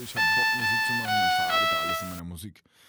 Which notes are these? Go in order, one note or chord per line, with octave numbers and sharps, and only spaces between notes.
A5
A5
F#5
E5